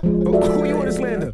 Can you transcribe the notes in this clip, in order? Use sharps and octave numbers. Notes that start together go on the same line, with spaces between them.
F3 G#3
F#4 A4 D5 E5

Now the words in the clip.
Who you want to slander?